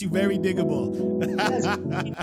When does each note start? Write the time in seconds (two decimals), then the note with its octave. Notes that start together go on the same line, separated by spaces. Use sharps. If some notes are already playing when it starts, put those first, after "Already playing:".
Already playing: G#1
0.11 G#2 F#3 B3 E4
0.33 G#1
0.55 G#2 F#3 B3 E4
0.76 G#1
0.98 G#2 F#3 B3 E4
1.19 G#1
1.41 G#2 F#3 B3 E4
1.62 F#2
1.84 C#3 E3 A3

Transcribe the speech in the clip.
you very diggable.